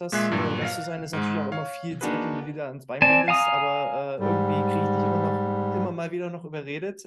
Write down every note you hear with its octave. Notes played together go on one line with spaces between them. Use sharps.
A#2 G#3 E5 F#6 G#6 C7
G2 A#2 F#3
F5
G#2 G#3
C#5 F5
A#3 D4 D#4 F#4 G#4 B4
C4 D5 G#5 A5
F5 G#5 A#5 D#6
G#2 G3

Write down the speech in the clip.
hast, hier Gast zu sein. Das ist natürlich auch immer viel Zeit, die du dir da ans Bein bindest, aber äh, irgendwie kriege ich dich immer noch, immer mal wieder noch überredet.